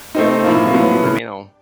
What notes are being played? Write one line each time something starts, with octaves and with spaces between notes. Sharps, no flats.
A3 C4 D#4
A2 F3 A#3
A2 F#3 B3
C#3